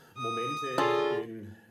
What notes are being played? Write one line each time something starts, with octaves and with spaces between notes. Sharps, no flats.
D#6
D3 C#4 F4 G#4 A4